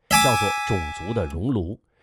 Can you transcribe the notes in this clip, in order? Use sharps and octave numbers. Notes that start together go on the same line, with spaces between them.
E5 G#5 D6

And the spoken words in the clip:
叫做“种族的熔炉”，